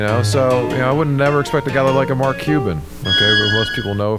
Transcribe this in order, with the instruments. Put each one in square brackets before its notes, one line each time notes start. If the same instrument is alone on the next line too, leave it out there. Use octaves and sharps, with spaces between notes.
[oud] G#2
D4
B2
A#3
A#2
F4
A#4
F3
A#4
C#4
G4
[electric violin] F#6 G#6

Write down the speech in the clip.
know, so you know, I wouldn't never expect a guy like a Mark Cuban. Okay, but most people know,